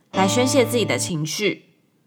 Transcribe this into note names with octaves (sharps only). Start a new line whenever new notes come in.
A2 A3 D4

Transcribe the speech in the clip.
来宣泄自己的情绪。